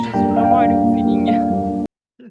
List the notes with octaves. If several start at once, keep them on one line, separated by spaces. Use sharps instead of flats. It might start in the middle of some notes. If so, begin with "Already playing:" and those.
Already playing: A#2 A#5
G3 A#3 D4 G5
A#2 F5
G5
F5
G3 A#3 D4
A#2
G3 A#3 D4
A#2 F5
G3 A#3 D4